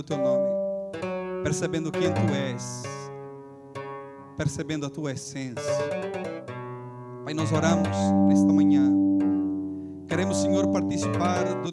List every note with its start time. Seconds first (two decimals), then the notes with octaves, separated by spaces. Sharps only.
0.11 G3
0.93 E3
1.02 F#3
1.94 F#3
2.05 G2
2.16 A2
2.28 B2
2.84 C#3
3.75 C#3
5.57 D3
5.68 C#3
5.79 D3
5.91 F#3
6.02 G3
6.14 F#3
6.24 E3
6.48 B2
7.39 A2
7.54 G2
7.69 F#2
7.85 G2
9.20 F#2
10.11 G2
11.02 A2
11.14 G2
11.25 G2
11.36 B2